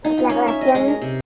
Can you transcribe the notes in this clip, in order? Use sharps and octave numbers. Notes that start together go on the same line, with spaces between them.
D#4
F4
C#4
E5
D#5
G#3
A#4
C3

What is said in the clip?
Es la relación